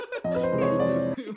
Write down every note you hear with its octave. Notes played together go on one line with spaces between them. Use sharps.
F2 D#5
B4
C5
C3 E3 G#3
C#5
F2 D5